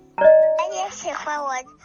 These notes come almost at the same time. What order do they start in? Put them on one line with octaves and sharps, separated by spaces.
A#5 D5 D#5